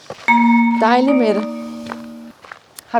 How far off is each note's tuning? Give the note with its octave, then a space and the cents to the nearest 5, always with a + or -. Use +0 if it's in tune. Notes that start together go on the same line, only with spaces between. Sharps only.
A#3 +0 A#5 +35
D#4 +0 D5 +0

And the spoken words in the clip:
Dejligt med det. Har